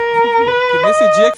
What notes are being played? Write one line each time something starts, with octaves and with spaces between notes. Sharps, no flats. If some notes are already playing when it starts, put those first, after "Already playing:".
Already playing: A#4
B4
D#5